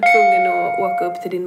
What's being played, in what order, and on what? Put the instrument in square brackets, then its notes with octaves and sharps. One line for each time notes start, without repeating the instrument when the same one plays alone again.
[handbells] F5 C#7